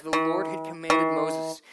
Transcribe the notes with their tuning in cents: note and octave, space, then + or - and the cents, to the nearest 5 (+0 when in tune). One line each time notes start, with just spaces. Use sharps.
E3 -45
E3 -45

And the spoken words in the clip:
the Lord had commanded Moses.